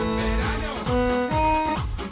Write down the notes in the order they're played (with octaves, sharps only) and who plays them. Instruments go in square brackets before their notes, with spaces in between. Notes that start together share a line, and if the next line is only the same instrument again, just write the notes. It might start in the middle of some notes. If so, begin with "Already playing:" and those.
Already playing: [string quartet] A2 E3 A3
B3
D#4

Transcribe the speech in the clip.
Verano, tú,